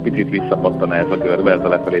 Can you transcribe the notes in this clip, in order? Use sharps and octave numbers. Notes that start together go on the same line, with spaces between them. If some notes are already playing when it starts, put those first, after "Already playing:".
Already playing: E3 G3 C4
C#3
F#4
E3 G3 C4
G4
D3 A#4
D5
F3 G#3 C#4
E5
D#5